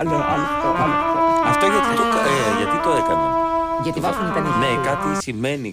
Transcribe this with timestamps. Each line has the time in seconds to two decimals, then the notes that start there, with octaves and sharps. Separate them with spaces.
0.06 E4
0.19 D4
0.33 C#4
0.47 D4
0.61 E4
0.74 F3
0.88 D4
1.02 E4
1.15 E4
1.43 D4
1.70 C#4
1.84 A#3
1.97 A#3
2.11 A3
2.25 F3
2.39 A3
2.52 A#3
2.66 D4
2.80 E4
4.03 C#4
4.17 A3
4.30 G3
4.44 F3
4.99 G3